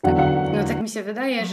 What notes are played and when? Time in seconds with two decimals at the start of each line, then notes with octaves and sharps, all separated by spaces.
0.03 E2 D3 F#3 F#5
0.19 F#5